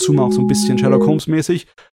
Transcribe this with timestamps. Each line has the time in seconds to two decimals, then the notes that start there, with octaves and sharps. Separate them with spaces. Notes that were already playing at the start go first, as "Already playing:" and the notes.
Already playing: F#4
0.15 G#3
0.38 G#3
0.62 F#4
0.86 G#3 A#4